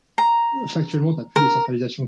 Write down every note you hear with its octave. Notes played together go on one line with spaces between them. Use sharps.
A#5
A#4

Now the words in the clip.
factuellement, tu n'as plus de décentralisation.